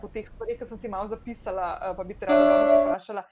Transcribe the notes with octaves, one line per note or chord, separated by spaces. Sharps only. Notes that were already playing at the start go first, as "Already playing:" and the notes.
D4 C#5 E5